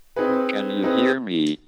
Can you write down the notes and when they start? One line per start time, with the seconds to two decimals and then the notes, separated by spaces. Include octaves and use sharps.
0.16 C4 D#4 G#4 B4
0.83 C4 D#4 G#4 B4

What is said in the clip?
Can you hear me?